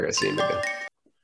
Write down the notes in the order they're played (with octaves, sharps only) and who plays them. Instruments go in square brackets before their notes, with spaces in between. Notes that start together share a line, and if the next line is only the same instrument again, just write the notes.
[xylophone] C6 A6
D5 G5 D6
A#6 C#7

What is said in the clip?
going to see him again.